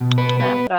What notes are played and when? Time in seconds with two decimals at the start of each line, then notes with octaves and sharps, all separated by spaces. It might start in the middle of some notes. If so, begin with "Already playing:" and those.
Already playing: B2
0.18 B4
0.39 B3 B4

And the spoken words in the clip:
né,